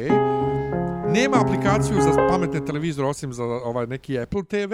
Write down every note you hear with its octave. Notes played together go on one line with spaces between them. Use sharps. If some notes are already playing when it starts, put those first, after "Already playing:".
C3 G#4
C#2
F3
G#3
C3
C#2
C#3 G#4
C5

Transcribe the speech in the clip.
Okay. Nema aplikaciju za pametne televizore osim za ovaj neki Apple TV.